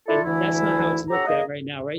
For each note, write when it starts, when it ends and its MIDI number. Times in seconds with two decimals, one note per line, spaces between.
0.07 0.20 62
0.07 0.20 64
0.07 0.20 65
0.07 0.20 69
0.25 1.01 38
0.25 1.01 52
0.25 1.01 64
1.10 1.27 61
1.10 1.27 67
1.10 1.27 69
1.10 1.27 78
1.10 1.27 82
1.27 1.43 58
1.27 1.43 68
1.27 1.43 75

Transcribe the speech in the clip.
And that's not how it's looked at right now, right?